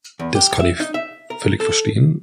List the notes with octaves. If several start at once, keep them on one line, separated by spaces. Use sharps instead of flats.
E2
G4
E5
D#4
E5
A#4
A4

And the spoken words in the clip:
Das kann ich völlig verstehen.